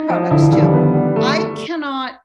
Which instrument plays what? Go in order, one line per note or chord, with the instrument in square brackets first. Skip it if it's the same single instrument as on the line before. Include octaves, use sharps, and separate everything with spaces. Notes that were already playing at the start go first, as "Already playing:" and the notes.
Already playing: [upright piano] D#4
F3
[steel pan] D3 [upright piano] E4
[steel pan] D3
[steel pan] D#3 [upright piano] G3
[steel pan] F3
[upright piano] B3
G3
A3
A3